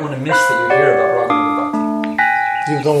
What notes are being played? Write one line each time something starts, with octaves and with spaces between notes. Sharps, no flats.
C5 F5 B5 F#6
G4 C#5 D5 F#5
D4 F5 D6 D#6
A3 D4
G5 G#5 F#6 A#6 B6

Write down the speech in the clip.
want to miss that you're here about Raganuga Bhakti. You don't